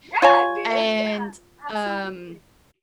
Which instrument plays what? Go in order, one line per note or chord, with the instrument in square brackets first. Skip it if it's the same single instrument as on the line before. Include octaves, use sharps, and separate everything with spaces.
[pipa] F4 C#5 G#5